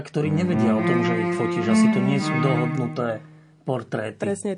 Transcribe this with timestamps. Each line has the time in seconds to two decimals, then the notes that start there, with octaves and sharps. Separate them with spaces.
0.21 G2
0.50 A2
0.79 F3
1.36 F3
1.65 A3
1.94 G3
2.22 D#3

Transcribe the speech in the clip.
ktorí nevedia o tom, že ich fotíš. Asi to nie sú dohodnuté portréty. Presne